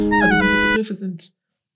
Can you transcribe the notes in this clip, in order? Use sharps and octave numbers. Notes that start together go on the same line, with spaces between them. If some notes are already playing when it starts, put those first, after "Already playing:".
Already playing: G#3 D#4 G#4
A#5
G#5
F#5
B4